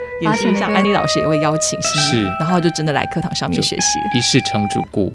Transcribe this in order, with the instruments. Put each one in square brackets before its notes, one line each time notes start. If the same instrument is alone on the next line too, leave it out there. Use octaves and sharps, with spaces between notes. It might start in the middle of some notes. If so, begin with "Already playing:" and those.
Already playing: [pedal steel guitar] B4
A#4
B4
C#5
D#5
E5
G5
E5
G5
G#5
G5